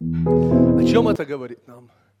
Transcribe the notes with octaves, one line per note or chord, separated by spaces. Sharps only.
E2
B2 G#4 B4
B2 C4 E4
B2